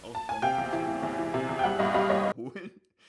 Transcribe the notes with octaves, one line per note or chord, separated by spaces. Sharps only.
A5
G#5
C3 F5 G5
E2
E3
E3
E2
E3
C3
E2
G5
G3 E5 F#5
G2 D#5 F5
G3 D#5 F5
G3 C#5 D#5